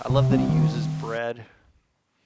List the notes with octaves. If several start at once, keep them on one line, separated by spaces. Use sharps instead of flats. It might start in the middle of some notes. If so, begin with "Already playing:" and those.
C3
G3 C4
D#3